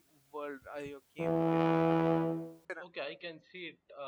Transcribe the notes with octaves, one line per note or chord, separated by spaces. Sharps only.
E3